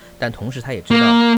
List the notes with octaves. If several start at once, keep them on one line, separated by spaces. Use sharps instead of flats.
A#3